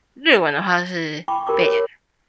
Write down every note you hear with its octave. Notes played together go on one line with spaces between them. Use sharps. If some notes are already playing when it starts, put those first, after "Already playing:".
G5 B5 C#6 D6
G4 A#4 A#5 C#6 D6
C#5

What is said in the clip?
日文的话是贝，